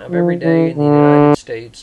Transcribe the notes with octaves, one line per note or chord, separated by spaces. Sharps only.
F3
E3
D3